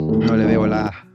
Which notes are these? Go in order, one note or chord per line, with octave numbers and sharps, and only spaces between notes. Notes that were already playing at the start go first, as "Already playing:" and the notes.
Already playing: D#2
A2
B1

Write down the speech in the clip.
no le veo las